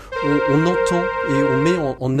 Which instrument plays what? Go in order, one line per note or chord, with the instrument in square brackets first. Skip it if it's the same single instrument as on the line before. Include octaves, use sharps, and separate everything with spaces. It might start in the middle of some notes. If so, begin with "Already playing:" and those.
[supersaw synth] A#4 C5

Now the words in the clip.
on, on, entend et on met en, en mm-hmm.